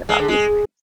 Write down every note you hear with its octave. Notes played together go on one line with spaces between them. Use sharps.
G#3
D3
G#3